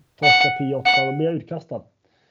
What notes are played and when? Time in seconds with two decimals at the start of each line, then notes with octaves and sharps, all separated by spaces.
0.23 F#5
0.86 F#5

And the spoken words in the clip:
Torska 10-8, då blev jag utkastad.